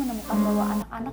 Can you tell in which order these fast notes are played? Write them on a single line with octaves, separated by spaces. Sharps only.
D4 C5 G#3 C#4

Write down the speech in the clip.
menemukan bahwa anak-anak